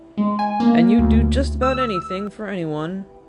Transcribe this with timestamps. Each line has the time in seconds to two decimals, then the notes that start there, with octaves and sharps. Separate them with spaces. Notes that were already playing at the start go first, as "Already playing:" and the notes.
0.17 G#3
0.39 G#5
0.60 A#3
0.98 D2
1.62 E6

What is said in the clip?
and you'd do just about anything for anyone